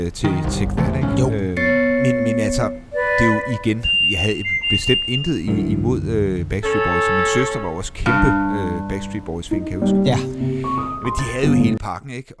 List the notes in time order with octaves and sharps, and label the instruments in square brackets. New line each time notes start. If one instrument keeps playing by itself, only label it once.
[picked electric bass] D#3
G1 C2
E2 C3 E3 A3
D1 A#1 G#2 C#4
[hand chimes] B3 C#5 A6 C7 C#7
[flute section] B4 D5
[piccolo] F7
C7
F7
F7
[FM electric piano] C2 F#2 D3 E3
[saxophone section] C#4 A4
[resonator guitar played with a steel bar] G2
[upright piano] D#4
G3
C3
C3
C#6
D#6
C6
A6
G1
A2